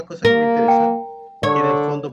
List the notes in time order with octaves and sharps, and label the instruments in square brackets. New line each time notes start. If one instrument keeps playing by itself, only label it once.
[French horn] A#3 [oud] A#4
[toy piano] G5
[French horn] D3 [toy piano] A#4 [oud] C#5